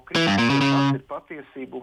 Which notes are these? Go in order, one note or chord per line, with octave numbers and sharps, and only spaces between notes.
E3
G2
A#2
C#3
C#3